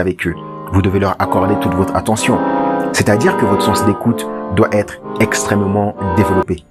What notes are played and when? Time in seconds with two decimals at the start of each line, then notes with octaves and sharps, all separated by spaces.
0.23 D#2 D#3 G#3
1.18 D#3 G3 A#3 C#4
2.13 C#3 E3 G3 C4 D#4
3.07 A#2 G3 B3 D#4 G#4
4.02 D3 F3 A3
4.97 C3 D#3 G#3
5.92 A#2 G3 B3 D#4